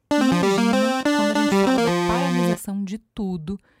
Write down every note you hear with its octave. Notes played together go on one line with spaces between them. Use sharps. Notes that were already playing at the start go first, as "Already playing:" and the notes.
D4
C4
F3
G3
A#3
C4
D4
D4
G3
C4
A#3
F3